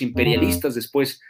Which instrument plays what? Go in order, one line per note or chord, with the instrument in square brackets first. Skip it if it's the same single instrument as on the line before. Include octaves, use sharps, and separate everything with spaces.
[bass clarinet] F2
D3
F2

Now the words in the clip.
imperialistas después.